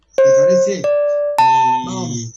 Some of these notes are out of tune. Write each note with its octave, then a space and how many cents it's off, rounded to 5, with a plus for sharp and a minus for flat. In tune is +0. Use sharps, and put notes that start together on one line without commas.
C5 +35
D5 -5
A5 +25